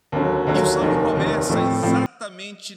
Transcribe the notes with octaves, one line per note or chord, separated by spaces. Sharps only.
D#2 D3 F#3
D#2 D3 F#3
F1 D#2 D#3
F1 D#2 D#3
A2 F3 A3 C4
A2 F3 A3 C4